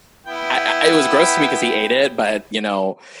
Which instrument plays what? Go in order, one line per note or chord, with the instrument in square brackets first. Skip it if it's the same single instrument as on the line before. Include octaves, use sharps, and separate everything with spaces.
[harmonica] B3 E4 G5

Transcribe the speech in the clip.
I, I, it was gross to me because he ate it, but you know,